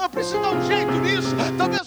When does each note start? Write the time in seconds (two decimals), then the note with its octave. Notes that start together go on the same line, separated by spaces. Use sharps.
0.16 F3 C5
0.34 G#4
0.52 C3 F4
0.70 G#4
0.88 C3
1.25 C3
1.62 F3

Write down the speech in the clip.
eu preciso dar um jeito nisso. Talvez